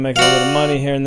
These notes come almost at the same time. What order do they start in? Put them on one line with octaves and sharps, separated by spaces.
F5 F#4 D5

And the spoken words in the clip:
make a little bit of money here and